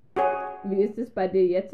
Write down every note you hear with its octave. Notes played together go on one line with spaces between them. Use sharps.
F#4 G#4 C#5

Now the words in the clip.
Wie ist es bei dir jetzt?